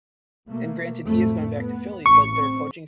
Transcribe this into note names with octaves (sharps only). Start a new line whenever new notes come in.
B2 A3 A#3
F2 A2 A3
B3
A1 C#6
C4